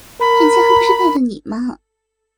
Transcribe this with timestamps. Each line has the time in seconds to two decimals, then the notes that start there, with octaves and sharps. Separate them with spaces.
0.21 A#4 B5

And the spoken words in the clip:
人家还不是为了你吗？